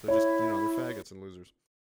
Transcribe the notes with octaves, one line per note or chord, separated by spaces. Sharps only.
E4 C#5